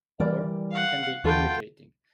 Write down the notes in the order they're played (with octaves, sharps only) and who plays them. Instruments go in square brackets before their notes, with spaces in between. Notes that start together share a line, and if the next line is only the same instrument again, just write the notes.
[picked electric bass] E3 G3 [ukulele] A#4 D5
[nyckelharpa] F5 F#5
[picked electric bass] D#2 E3 [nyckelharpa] F4 G5 [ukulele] F#4 A4